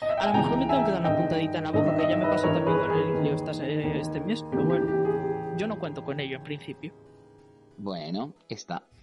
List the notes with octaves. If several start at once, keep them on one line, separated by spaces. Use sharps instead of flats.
D#5
E5
G5
G#5
C#2 C#3 E3 G5 A#5
E5 G#5
G2 D#3 D#5 G5
G2 D#3 D#5
E5
D#5
E5
B4 D#5
G2 E3 A#4 C#5
G#4 B4
G#4
D#2 D#3
D#2 D#3
D#2 C#3 E3 G4
G4
G4
G#4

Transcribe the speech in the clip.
A lo mejor me tengo que dar una puntadita en la boca, que ya me pasó también con el Ilio eh, este mes, pero bueno, yo no cuento con ello en principio. Bueno, está.